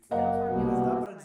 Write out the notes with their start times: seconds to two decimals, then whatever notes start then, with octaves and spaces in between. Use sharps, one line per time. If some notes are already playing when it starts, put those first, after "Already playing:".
0.11 F#1 A#3 D#5 F#5
0.49 C2 B2 A#3